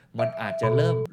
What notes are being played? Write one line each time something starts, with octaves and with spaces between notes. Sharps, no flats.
E5
B2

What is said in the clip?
มันอาจจะเริ่ม